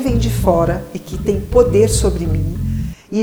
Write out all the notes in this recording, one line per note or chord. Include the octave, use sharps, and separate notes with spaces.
A#1
F#2
C#3
D3
D#2
E2
D3
G#1
B1
F#1
F1
E3